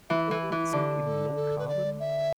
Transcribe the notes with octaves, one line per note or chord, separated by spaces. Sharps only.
E3 E5
E3 A4
G4
E3
E4
E4
D3 G4
A4
A4
B4
D5
E5